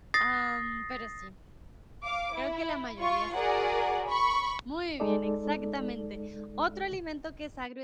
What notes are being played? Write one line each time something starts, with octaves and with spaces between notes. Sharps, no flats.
D#6 A6 A#6 C7
F5 D6
E4
F4 C#6
F#4 G#4 A#4 D5 F#5
B5 C#6
G#3 D#4 A4 D5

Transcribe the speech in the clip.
pero sí, creo que la mayoría sabe. Muy bien, exactamente. Otro alimento que es agrio